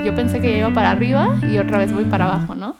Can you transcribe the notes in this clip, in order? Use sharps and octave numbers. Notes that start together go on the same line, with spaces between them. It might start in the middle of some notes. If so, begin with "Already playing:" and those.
Already playing: D4
E2
F#2
F#2
B3
F#2 C#4
F#2 B3
G#3
B2
G#3
B2
A2 D4
A2
A3
A3
G#2
E3
E3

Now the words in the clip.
yo pensé que ya iba para arriba y otra vez voy para abajo, ¿no?